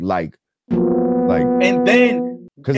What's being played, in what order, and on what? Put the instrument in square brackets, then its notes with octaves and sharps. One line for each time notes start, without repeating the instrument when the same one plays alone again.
[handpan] F3 F#3 A#3 [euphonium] B3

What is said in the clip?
like, like And then, because